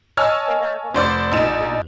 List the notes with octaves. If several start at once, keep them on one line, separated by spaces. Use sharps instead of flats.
C#5 D#5 G#5 A5 E6 F6
F1 C5 D5
A#1 D#4 E7